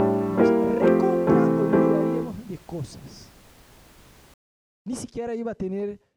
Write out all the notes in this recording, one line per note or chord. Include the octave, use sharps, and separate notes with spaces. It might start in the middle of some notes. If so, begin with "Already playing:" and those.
Already playing: A2 G3 D4
G3 A#3 E4 A#4
F3 A3 C4 G4 C5
C3 E3 A3 C4
E3 A3 C4 G4